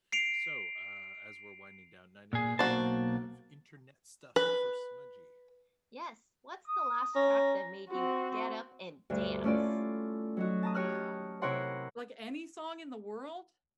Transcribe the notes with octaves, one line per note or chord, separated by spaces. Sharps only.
C7 D7 F7
A#2 G#4
B1 A#3 F#4 C5 A5
B4
D#6
C#4 A#5
C4 F#4
D2 G2 D4
A3 C#4 E4 F4 A4 D5
F#3 D#4 F#4
A5 A#5 D#6
G4 C#5 D#6 F6 F#6
C3 E4 A#4 C#5 F#5 C6